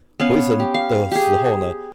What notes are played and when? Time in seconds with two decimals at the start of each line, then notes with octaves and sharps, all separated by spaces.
0.20 B3 C#4 F5
0.60 G4
0.74 F5
1.11 G4 G#4